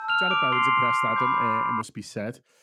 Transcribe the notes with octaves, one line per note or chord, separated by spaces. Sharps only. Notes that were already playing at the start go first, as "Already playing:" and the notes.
Already playing: A5 E6 G6
F6 F7
D6 D7
C6 C7
B5 D6 G6